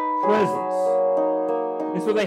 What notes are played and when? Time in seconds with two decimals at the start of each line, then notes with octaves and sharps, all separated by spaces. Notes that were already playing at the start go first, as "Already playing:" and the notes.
Already playing: D#4 B4
0.23 F#3 G#4
0.55 F#3
0.86 A#3
1.17 D#4
1.48 A#3
1.80 D#4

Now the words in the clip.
presence. And so they